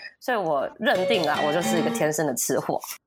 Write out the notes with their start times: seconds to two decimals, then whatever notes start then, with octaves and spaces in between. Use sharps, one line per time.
0.95 C#5
1.14 F4
1.34 G#3 G4
1.61 G3 A3 C#5
1.77 A#3